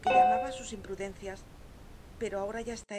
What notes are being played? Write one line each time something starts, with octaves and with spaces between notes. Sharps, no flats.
C5 F#5